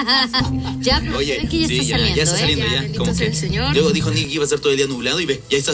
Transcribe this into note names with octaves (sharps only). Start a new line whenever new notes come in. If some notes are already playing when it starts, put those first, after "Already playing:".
Already playing: A#3
F2 C3 C4
C2 C3 A#3
D#2 D3 A#3
D#3
D2 C3 D#3
D#3
F2 C3 D#3
D2 C3 F3
D#3
D2 D3 D#3
D#3
F3
G3
A#2 D#3